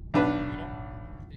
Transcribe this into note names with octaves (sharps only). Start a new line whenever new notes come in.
B1 D4 B4